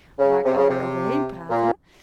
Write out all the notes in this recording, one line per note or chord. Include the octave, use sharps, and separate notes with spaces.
C#3
C3
C#3
C3
A#2